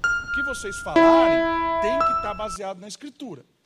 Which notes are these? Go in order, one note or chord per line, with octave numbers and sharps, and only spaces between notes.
F6
E4
E6